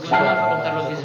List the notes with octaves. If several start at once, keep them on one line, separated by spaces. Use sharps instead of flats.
E5 F#5 A5 F6 C7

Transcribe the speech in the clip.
que hicieron mal fue contar los 10